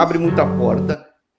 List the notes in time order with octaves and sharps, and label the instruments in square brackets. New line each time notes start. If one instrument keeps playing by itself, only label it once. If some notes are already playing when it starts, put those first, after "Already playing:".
[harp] D3
F#3
G2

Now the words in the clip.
Abre muita porta.